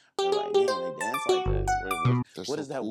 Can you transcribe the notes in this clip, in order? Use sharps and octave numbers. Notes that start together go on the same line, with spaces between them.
G4
G#4
G4
C5
A5
D6
F#4
G1
F#5
D6
B2